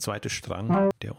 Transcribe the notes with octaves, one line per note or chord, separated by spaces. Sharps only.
F3
G3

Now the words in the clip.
zweite Strang, der